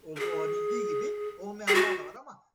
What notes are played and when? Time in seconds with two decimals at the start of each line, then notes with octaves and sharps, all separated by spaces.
0.16 A#4
0.19 G#4
1.68 G#4
1.75 F#4